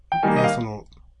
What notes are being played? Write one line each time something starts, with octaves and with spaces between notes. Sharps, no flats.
G5
D#3 G3 A#3 G#5
D#5
F5